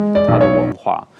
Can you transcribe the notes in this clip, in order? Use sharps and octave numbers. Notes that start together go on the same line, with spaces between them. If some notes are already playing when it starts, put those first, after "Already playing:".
Already playing: G#3
D5
B1
C#5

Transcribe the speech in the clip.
他的文化，